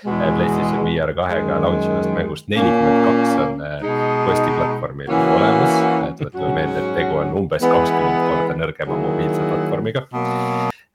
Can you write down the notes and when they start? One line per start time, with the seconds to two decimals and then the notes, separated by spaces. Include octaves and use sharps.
0.05 E2 B2 G#3
1.31 F#2 D#3 G#3
2.56 A#2 A#3 C#4
3.82 B2 G#3 D#4
5.08 E3 A#3 C#4 F#4
6.34 G#2 F#3 C#4 F#4
7.59 E3 G#3 B3
8.86 D#3 F#3 A#3 E4 G#4
10.12 B2 F#3 A#3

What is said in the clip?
eh, Playstation VR kahega launch ivast mängust nelikümmend kaks on Questi platvormil olemas. tuletame meelde, et tegu on umbes kakskümmend korda nõrgema mobiilse platvormiga.